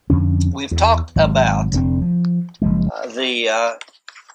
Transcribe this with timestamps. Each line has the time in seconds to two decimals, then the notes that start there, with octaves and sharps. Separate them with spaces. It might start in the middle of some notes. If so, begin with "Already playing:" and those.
0.10 F2 D3 C#4
0.71 E2
1.16 G#1 F#3
1.72 F1 D3 C4
2.01 F3
2.62 F#1 F3 G#3